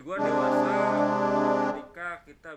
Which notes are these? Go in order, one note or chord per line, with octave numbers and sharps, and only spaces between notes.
C3 G#3 D4